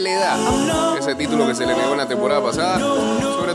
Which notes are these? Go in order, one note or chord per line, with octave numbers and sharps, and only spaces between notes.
A5
A4
C3
E4
C#4
F2
A#3
E4
G#3
A#2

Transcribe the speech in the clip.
le da ese título que se le negó en la temporada pasada. Sobre